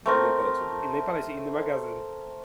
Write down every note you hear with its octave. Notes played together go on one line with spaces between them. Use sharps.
A3 C4 A#4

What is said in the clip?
Pa- na innej palecie były. Innej palecie, inny magazyn.